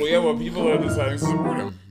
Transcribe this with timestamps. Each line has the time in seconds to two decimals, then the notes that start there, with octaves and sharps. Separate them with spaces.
0.11 A#3
0.58 G3 A3 A#3 C4
0.72 D#3 F3 E4 D#5
0.84 F2 A2 F6
1.22 D#3 E3 F#3 A#5 C#6
1.43 B3 G4 B4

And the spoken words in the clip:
Well, yeah, well, people are deciding to support him.